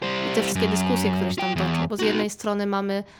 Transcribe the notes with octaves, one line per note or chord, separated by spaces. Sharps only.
G3 C5
F#2
F4 G5
E2
D#4 F#4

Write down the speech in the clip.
i te wszystkie dyskusje, które się tam toczą. Bo z jednej strony mamy